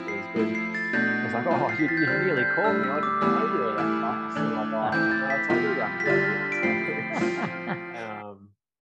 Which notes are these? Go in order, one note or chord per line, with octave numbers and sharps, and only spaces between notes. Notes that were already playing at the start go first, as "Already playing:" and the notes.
Already playing: F3 C4 E4
C7
F3 A3 E4
C7
A6
B2 A3 D4 G6
F3 C4 F4
C7
B6
A6
G6
D3 G3 C4 F6
G6
F6
A2 G3 D4 E6
E6
D6
A2 E3 G3 B3 E6
E3 A3 E4 F6
E3 A3 D4
E3 A3 C4 E4 G6
A6
B6
C3 F3 B3 F4
B6
D3 G3 D4 F4 A6
D7
A2 F3 C4 C7
F3 C4 F4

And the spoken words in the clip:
It was good it's like, oh, you, you nearly caught me. I didn't know you were that fast. I'm like, oh, no, so I do run a little bit. So, um,